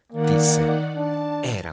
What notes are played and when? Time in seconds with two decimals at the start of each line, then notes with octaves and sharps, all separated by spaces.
0.12 D#3 A#3 D5 F#5
0.96 D4 A5